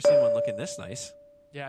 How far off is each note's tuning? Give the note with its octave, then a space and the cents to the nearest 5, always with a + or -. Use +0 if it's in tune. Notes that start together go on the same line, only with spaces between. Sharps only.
D5 -20